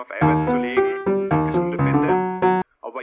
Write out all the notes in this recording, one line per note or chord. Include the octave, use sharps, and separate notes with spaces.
D#2
B3
G4
G3
D#2
F3
C#2
D3
F#3
F#3